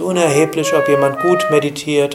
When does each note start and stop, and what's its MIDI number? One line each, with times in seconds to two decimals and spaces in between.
0.12 0.49 67
0.62 1.11 73
1.17 1.60 75